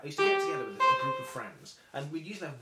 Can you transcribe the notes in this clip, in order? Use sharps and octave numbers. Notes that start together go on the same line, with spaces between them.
G4
C5